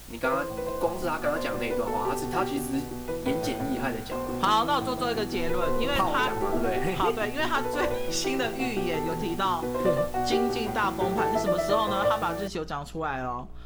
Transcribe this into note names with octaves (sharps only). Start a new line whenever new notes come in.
B4
E3 C5
A2
B4
E3 C5
A2
B2
B2
D5
B2 C5
B2
B2 B4
B2 A4
B2 G4
B2
F#4
B2 G4
B2
B2
B2
E3 B4
A2 B4
A2
A2
B2
B2
B2 C5
B2
E3
E3
A2
E3
B2
B2
B2 B4
B2 C5
B4
E3
A2
A2 A4
A4
A2
G4
B2 E4
F#4
B2
G4
B2
B2
B2
B2
B2 A4
B4
B2 C5
D5
A2 B4
E3
E3 G4
A2
B2 F#4
B2 G4
B2 A4
B2
B2
B2
B2 B4
C5
B2
D5
B2 D5
B2 F#4
B2 G4
B2
A2
E3
A2 G4
E3 A4
E3 E5
D5
E3
E5
E3 D5
A2 C5
A2 D5
E3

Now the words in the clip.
你刚刚光是他刚刚讲的那一段话，他是他其实。言简意赅的讲而已。好，那我做做一个结论，因为他讲嘛，对不对？好，对，因为他最新的预言有提到经济大崩盘是什么时候呢？他把日期有讲出来哦，